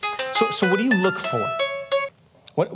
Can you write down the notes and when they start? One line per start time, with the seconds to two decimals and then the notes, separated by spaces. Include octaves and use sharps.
0.03 G#4
0.19 C4
0.35 G#4
0.63 B4
0.91 A5
1.04 F6
1.24 E5
1.59 C#5
1.92 C#5